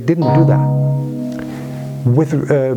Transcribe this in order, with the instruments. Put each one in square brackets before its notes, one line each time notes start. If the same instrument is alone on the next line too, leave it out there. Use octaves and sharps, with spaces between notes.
[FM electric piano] C#3 G#3 B3 D#4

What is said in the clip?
didn't do that. With uh,